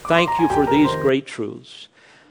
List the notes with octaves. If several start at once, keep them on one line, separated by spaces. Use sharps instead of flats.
D6
C6
A#5
G#5
F1 G4 G5
A#4 A#5
D#3 C5 C6